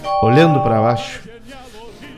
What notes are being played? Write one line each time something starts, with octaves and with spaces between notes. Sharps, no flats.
D5 G5 C#6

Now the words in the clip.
Olhando para baixo.